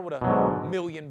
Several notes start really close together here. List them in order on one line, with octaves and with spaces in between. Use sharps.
B2 F#3 G#2 D3